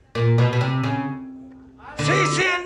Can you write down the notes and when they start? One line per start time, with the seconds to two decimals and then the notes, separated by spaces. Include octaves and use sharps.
0.15 A#2
0.38 B2
0.53 B2
0.61 C3
0.83 C#3
1.99 D3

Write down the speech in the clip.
Sí, sí, él